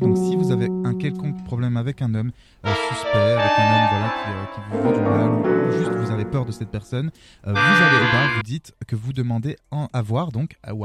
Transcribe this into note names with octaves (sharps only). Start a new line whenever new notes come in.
F#3
A#3 E4 A4 A#4
D5
D4 D#4 G#5 A5
C4 C#4 E4
G2 A3 A#3 C4
B3 D4 D#4 G4 A#4 C5
E2 G2 C#3 A3 D5 C#6
D3 E3 F#3 F#4 A4 B4
A#2 F#3
C#3 A#3 D4 B4 D6 G6
E4 F4 F5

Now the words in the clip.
Donc, si vous avez un quelconque problème avec un homme suspect, avec un homme voilà qui, qui vous veut du mal ou, ou juste vous avez peur de cette personne, vous allez au bar, vous dites que vous demandez en, à voir donc à- ou